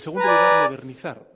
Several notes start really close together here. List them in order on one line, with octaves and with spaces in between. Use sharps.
B4 A#5 G#5 D5